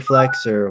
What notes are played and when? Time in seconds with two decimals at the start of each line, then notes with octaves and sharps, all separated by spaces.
0.07 D#6
0.12 E6
0.18 G#5
0.23 G5
0.29 F#6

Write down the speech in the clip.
flex or